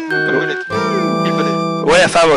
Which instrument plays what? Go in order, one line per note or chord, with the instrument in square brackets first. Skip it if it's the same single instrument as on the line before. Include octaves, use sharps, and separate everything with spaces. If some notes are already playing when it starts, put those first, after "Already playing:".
[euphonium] D#3 [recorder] F#4 [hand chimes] G6
[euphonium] E3 [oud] G3 A3 C4 [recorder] D6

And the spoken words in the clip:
comme Oh. Belette. Mmh, Bill Belette. ouais, enfin